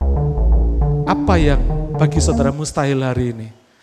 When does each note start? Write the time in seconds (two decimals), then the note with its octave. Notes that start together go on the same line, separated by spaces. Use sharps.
0.01 C#2
0.16 D3
0.37 A1
0.52 A#1
0.81 D3
1.07 D4
1.27 E2
1.40 E1
1.70 D#3
1.94 D3
2.16 D#2
2.32 A#3